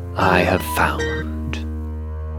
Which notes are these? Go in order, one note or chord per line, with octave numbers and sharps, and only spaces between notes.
F#2 E3 G4 G6 E7
B5
A#1 A#4 G6 A#6 B6